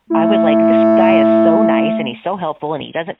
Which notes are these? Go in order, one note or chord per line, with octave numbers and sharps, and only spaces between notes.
A3 E4